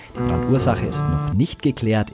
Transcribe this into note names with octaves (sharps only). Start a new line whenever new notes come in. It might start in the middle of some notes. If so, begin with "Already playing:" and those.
B1 B2
A#1 F#2
D3